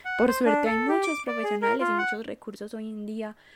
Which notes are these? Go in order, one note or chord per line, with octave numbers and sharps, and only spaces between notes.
F#5
C5
D4
A4
G4
D6
D5
G#4
A#4
F4
F#5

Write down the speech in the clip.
Por suerte hay muchos profesionales y muchos recursos hoy en día